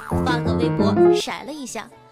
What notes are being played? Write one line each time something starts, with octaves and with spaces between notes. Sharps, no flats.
F2
D#3
F2
D#3
G#2 G3
F3 F4
G#4